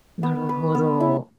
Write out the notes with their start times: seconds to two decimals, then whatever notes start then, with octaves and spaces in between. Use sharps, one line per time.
0.23 B3
0.49 B4
0.75 B3
1.00 E4